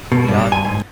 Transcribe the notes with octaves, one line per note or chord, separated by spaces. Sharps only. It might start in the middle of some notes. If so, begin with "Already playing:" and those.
B2
G2
G#5
G#2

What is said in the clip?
ja,